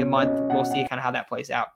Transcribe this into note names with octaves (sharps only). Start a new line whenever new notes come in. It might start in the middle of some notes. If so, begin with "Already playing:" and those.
Already playing: B2 C#4 C#5
C#5
C#4 D#5
B2 F#5
F#5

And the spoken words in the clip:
a month. We'll see kind of how that plays out.